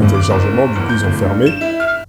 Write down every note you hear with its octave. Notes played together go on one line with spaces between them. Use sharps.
D#1
D6
F#1
E2
G6
D1
G2
E7
E4
F6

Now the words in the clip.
le téléchargement. Du coup, ils ont fermé.